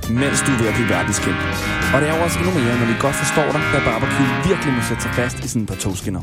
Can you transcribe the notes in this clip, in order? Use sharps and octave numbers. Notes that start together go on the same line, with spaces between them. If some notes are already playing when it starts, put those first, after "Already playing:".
D#3 G#3 C#4
D#3 G3 C4 D#4
D#3 G3 C#4
G#2 D#3 G#3 D#4
G2 G3 C#4
C3 F3 G#3
D#3 G#3 C#4
D#3 G3 A#3 D#4
F2 C#3 G#3 C#4
A#2 F3 A#3
G2 F3 C4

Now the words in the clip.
mens du er ved at blive verdenskendt. Og det er jo også endnu mere, når vi godt forstår dig, da barbecue virkelig må sætte sig fast i sådan et par togskinner.